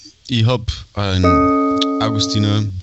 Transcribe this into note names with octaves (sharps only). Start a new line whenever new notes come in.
C#4 A4 D#5 D#6 C#7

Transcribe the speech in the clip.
ich habe ein Augustiner